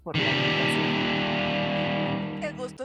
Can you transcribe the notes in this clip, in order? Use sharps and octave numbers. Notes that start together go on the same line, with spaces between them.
D#3 G3